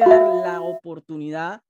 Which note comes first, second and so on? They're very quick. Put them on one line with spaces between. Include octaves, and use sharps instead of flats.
F5 F#4 E5